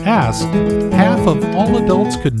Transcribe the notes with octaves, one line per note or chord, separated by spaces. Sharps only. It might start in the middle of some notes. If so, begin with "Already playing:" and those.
Already playing: E3
A2
E3
G#3
E3
A2 F#3
E3 G#3
G#3
E3 A3
A3
B2 G#3
B2
B3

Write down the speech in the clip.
asked, half of all adults could